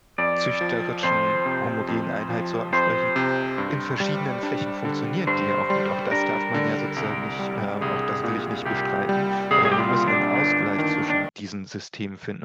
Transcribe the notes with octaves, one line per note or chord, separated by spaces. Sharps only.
F2 D5
F3
F2 C5
C3
F2
F3
F2 C5
C3
G2
G3
D4
D3
G2 C5
G3
D4 A#4
D3
C2
G3
C2 G#4
A#2
C2 G4
G3
C2 G#4
G#4
G4
F4
A#2
D4
G1
D#3
D4